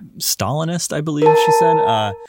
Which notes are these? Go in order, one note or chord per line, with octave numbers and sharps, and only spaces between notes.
A#4 A5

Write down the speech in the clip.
Stalinist, I believe she said. Uh,